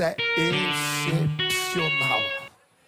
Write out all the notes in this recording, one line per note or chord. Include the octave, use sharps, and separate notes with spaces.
A#4
D3
F#4
C#5